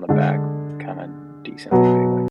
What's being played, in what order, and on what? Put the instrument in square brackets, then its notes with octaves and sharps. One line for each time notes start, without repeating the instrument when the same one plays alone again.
[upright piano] D3 G#3 D4
B2 F#3 B3